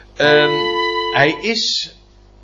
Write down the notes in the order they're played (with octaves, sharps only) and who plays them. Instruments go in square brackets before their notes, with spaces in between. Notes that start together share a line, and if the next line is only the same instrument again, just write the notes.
[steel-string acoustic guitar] F4 A4 [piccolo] B5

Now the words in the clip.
Hij is,